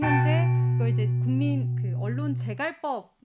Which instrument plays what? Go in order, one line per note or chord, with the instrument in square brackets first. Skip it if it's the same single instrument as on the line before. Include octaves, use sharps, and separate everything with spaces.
[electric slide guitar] B2 F#4 G5 A5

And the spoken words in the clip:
현재 그걸 이제 국민 그 언론 재갈법